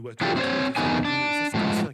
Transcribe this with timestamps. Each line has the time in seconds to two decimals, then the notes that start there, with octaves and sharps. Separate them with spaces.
0.21 E3 F#3 D4 F4 G4 A4
0.36 C4 E4 F4 C5 C#5
0.76 E2 D#3 A3 B3 D#4 G#5
1.05 D4
1.54 A2 F3 G3 G#3